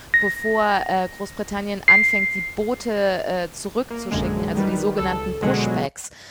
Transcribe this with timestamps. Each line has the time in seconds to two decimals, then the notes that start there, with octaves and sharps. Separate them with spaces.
0.14 A#6
1.88 C7
3.90 A#3
4.11 A#1 F#2 D3 G#3
4.56 D#3 G3 B4
4.98 C#2 A4 E6
5.42 B2 D3 F3 F#3 G#3 F#4